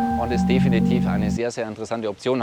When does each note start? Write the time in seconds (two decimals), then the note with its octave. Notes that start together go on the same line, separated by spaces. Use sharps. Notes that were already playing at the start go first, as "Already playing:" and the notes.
Already playing: A#3 G5
0.10 D#2
0.34 F#3
0.57 C#3
0.81 A#3
1.05 D#2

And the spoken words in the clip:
und ist definitiv eine sehr, sehr interessante Option.